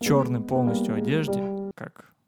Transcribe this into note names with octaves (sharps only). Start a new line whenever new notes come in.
A#3
G#3 B3
B3
G3 A#3
G#3
G3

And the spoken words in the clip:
черной полностью одежде, как